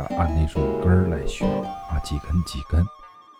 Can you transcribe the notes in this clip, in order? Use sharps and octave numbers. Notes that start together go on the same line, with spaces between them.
C4 D4
E4 G#5
C#3 G#3 A#3 E4 F#4 G4
A#2 D3 G3 B3 D4 C5
F5 G5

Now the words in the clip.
按那种根儿来选啊，几根几根。